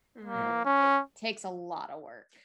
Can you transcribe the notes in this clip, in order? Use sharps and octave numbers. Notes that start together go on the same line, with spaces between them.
A#3
C#4